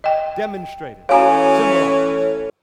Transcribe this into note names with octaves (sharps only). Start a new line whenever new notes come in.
D#5 G5
A2 E3 C#4 F#4 C#5 F5 G#5 A#5